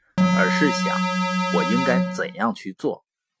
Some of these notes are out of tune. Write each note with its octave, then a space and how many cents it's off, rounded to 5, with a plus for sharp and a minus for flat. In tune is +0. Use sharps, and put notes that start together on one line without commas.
F#3 -20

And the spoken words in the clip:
而是想。我应该怎样去做？